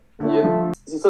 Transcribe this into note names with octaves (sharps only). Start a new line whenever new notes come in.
D3 A3
F3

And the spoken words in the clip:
Euh, c'est ça.